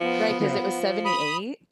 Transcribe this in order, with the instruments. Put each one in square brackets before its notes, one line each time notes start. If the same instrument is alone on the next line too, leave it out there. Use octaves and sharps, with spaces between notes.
[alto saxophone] F3 [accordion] B3
[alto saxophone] F3
[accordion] B5 D#6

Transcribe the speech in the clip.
Right, because Yeah. it was 78.